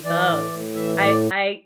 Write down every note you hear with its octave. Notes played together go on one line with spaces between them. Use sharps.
E3 D5
A2
A2
E3 E5
A2 D5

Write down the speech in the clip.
both. I I